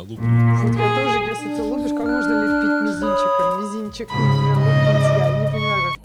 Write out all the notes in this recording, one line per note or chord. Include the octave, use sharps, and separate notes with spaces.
A#2
G#4
D4
F6 F#6
C#5 B5 D#6
G#2 C#3 B5
D#5
C#6